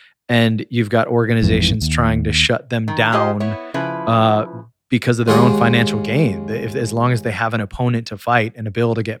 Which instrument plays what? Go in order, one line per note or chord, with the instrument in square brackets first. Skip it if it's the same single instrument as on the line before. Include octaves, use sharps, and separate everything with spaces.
[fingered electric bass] A1 F2 G#2 E3
D#2
[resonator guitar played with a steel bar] D#3
G#3 F4 G4 C5 D#5
B3 E4 C#5
C#3 F3 E4 B4
[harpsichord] D#2 G#3 C#5 F#5 G5 D#6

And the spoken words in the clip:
and you've got organizations trying to shut them down uh, because of their own financial gain. If, as long as they have an opponent to fight and a bill to get